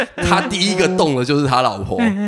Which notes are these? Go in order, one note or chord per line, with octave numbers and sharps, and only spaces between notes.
F3
F#3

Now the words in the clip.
他第一个动的就是他老婆，